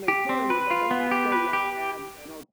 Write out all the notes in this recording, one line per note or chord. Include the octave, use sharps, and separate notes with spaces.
G4
C4
B4
F4
B3
G4
B4
G4